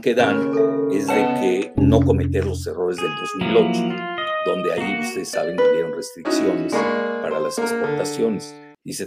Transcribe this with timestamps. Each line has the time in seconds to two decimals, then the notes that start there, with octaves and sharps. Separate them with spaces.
0.19 D#2 C#3 A#4
0.53 A4 E5
1.09 B3 B4 C#5 D#5 F#5 A5
1.77 F2 C3 C#4 D4
2.98 G#4
3.41 F3 F#3 A#3 E4
3.90 F4
4.18 D#5
4.78 A#3 F#4
5.33 D5
5.58 B4
6.25 C#4 D#4 E4 F#4
6.72 G#3 A#3 D5 B5 C#6
7.31 C5
7.58 A#3 A#4
7.84 D3